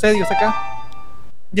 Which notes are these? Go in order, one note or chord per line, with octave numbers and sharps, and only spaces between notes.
A#5
E5
G5
A5
D6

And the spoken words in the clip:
serios acá. Y